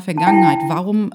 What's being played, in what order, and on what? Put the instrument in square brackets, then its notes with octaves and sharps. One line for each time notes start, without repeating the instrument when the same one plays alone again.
[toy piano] A5
E4 G5